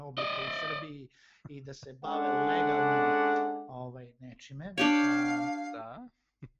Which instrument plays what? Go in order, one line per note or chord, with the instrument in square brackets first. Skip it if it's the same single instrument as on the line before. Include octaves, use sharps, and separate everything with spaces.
[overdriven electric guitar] D5 D#5
[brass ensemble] G#3 C#4 D4 A4 F#5
[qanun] D4 G4 C#5 [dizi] F5